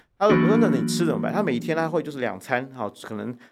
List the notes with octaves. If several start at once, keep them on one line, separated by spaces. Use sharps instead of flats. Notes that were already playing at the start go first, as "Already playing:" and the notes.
E3 F#3 A#3 D4 F#4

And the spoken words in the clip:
他说我说那你吃怎么办？他每天他会就是两餐，好可能。